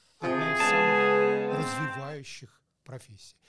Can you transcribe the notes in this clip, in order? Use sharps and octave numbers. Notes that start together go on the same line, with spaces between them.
C3 F3 G#4
C#3 G#3 B3 A5
C4